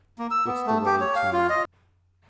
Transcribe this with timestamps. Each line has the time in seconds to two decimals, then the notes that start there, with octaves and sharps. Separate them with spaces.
0.19 A#3
0.31 E6
0.47 B3
0.66 A3
0.86 G4
1.01 C#5
1.15 F5
1.33 F4
1.50 D#5